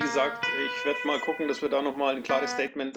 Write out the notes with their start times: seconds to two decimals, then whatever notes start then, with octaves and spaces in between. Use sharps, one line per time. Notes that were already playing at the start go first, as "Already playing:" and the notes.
0.01 A#3
0.43 B4
2.29 B3